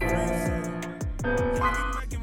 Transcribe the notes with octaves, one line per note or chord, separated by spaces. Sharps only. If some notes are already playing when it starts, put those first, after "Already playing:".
A#1 E3 F3 B6 D7
D#1 B3 G6
C6 D6 D#6 F#6 B6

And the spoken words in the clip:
friends say? Y'all keep making